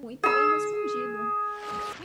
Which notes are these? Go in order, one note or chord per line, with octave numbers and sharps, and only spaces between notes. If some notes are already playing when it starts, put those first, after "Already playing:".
G#4 E6